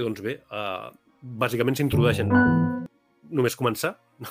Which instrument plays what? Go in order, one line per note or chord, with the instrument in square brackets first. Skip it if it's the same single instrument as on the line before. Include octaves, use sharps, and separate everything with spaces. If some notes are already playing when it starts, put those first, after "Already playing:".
[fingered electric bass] G#2 D3 A3
G2
[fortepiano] B3 F#6
[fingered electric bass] G#2 E3 A3
F3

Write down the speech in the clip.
Doncs bé, eh, bàsicament s'introdueixen, només començar,